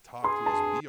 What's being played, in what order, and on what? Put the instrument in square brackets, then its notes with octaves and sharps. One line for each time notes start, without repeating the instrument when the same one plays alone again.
[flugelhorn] G#4 [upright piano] C6
[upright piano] A5